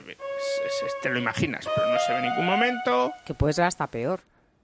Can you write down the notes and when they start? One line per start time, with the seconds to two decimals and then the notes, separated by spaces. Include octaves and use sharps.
0.21 C#5
1.66 D#5
1.96 F5
2.25 F#5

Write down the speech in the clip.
ve. Te lo imaginas, pero no se ve en ningún momento. Que puede ser hasta peor.